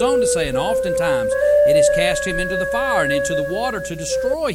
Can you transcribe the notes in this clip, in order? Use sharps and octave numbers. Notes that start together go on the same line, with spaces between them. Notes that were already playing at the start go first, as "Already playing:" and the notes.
Already playing: B4
C5
C#5
D5
C#5
C5